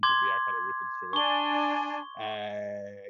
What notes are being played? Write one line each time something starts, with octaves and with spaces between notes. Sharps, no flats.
C6 D6 G#6
D4 G#5 C#6 G7